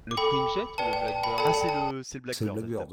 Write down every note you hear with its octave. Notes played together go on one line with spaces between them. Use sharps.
D6
A4 G5 B5
B4 D5 G5 A5
G5
A5
G5 B5
A4 D5 G5 A5
G5
A5